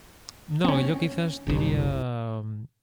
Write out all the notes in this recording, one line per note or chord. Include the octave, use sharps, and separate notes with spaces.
C4 C#4
F#1 C2